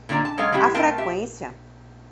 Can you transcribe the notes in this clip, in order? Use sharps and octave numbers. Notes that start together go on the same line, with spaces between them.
A#2 D3 A#3 D5 A#5
A5
F#3 G#3 A4 C#5 F5
F#3 G#3 E4 F#4 G4
A3 C4 A#4 F5 A5
G4 E5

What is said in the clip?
A frequência,